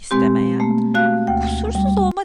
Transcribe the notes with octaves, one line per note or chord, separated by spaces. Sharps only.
B2 G#3 C4 G4
A3 A#3
A3 F#4 F5 F#6
D2 G5
G3